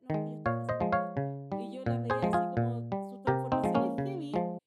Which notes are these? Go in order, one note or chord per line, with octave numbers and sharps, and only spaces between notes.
D#3 G#3
A#2 C#5 F5
C5 D#5
F3 G#3
C#5 F5
C#3
G3
A#2
G#4 C5
F3 G#3
F4 G#4
A#2
G3
C3 G4 A#4
C4 D#4
F3 G#3
A#3 C#4
C#3
F3 G#3